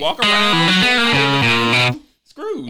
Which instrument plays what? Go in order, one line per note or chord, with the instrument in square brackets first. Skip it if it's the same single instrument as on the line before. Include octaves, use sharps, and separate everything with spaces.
[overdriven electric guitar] G#3
E3
F#3
B3
A#3
C#3
A#2
B2